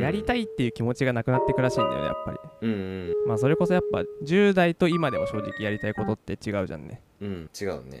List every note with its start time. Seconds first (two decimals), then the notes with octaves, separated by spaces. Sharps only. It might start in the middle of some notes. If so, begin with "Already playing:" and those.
0.08 A4
1.34 F4 G4 G#4 D5 D#5 A#5
1.76 C#5 D#5 B5 D#6 B6 F7
3.06 G#4
4.92 D6
5.15 C#5
5.34 D4
5.51 A#6
5.98 G3